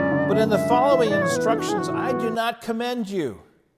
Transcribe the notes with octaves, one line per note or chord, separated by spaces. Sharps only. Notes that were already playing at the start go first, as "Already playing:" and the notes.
Already playing: F#2 D3 G#3 C#4 D5
D3
F#2 E5
G#3 E5
D4
E3
C#5
A2 D5
C#5
B3
B4
D4 A4
F#4
E3 G#4
F#4
A2
B3